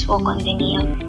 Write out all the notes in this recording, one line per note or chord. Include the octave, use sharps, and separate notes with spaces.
G3
A#2
D3